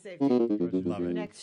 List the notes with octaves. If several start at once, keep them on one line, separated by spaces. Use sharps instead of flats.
C#3
B2
A#2
G#2
F2
F#2
F2
F2